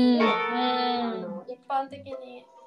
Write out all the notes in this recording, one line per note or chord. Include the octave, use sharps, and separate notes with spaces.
B3 A4 A#4 C#6